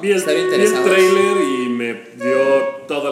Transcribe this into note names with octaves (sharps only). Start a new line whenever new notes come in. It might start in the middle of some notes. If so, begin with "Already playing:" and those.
F#4
C#5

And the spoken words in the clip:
Vi el, ¿Está bien vi el trailer y me dio toda